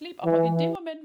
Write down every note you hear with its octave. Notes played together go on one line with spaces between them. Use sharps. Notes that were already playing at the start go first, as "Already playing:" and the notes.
E3